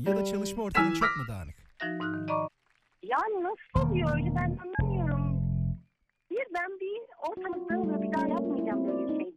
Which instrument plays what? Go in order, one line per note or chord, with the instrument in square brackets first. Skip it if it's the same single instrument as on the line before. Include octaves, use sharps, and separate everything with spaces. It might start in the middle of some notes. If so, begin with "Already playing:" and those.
[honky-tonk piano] G3
E3 G#5 E6 F6 B6 E7
D6 E6 F6 A#6 B6
[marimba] F3 D#4 F#4 E5 A#6
G#2 D#4 F6 F#6
D#3
D5 D#5 A#5 B5 C#6 D6
[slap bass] E1 D#3 A#3
F1
[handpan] F#4
F4
A3
G3
D4
C#4
A#3
F4
E4
C4
D5
D#4